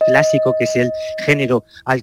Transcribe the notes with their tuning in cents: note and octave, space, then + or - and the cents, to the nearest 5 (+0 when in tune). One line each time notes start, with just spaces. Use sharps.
D#5 +15